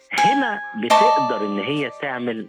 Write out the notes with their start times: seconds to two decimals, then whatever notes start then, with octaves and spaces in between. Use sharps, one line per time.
0.18 G#5
0.90 D5 D#5 A5 C#6